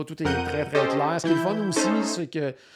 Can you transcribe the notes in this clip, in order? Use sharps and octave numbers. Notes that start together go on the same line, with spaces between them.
F2 A#4 F#5 G6 D#7
C#4 G4 A4 C5 D#5
E3 E4 G6
A3 C#4 D#4 A4 C5